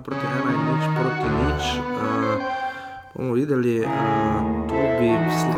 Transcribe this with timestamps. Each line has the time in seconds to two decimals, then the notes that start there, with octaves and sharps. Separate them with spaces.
0.11 C#3
0.31 C#4
0.48 D#3
0.96 F#4
1.23 D2
1.44 F#5
1.64 B3
2.04 C#4
2.22 C5
2.40 G5
3.79 C#3 E4 G#4 A#4
4.15 D#2 A2
4.68 E4 A4 C5 E5
5.06 E3 D#4 F#4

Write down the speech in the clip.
proti ena in nič proti nič. Uh, bomo videli, tu bi slab,